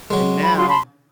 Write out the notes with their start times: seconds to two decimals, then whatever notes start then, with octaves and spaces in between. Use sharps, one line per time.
0.10 F#3 G#3
0.43 B5
0.56 F4 F#4 C6
0.68 A5 B5 C6